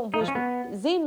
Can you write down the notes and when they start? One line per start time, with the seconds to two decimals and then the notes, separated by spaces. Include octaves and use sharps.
0.14 D#4
0.21 F3
0.28 C#4
0.35 B3